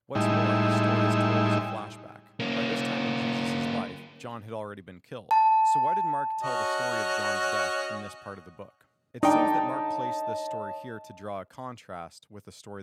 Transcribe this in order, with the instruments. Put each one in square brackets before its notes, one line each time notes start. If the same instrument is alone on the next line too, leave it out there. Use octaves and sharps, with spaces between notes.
[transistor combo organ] A2 G3 G#3 D#4 E4
[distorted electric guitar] A#3 C#4
[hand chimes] A5
[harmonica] C#4 F#4 D#5
[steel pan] D4 [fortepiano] D#4 G5 [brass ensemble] C#5 D#5 A5